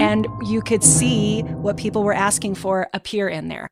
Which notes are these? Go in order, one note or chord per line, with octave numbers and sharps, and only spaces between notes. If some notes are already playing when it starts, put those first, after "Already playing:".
Already playing: A#1 G#2 C6
E2 C3 D#3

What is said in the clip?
And you could see what people were asking for appear in there.